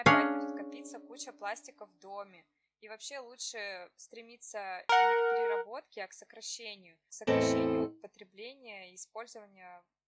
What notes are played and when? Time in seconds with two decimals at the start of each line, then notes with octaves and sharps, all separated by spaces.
0.06 C#4 D4 G#4 C#5 F5
4.89 A#4 F#5
7.27 E2 A2 C4 E4 A4 D#5